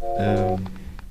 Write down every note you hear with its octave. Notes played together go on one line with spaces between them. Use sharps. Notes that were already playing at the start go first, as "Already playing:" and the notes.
Already playing: F4 A#4 C#5 F5
F#4 A#4 C#5 F#5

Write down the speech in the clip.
ähm,